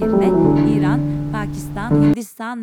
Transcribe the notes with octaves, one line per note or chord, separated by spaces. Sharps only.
A3
G3
F#3
E3
D3
D3